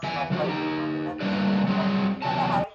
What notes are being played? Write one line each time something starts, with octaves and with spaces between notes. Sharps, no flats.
E2 E5 G#5
E3 F3 F#4
D#4 G4
A2 G3 A#3 D4 B4 D5
F#3 G3 C4 F#4 G#4
E2 C3 F#3 A5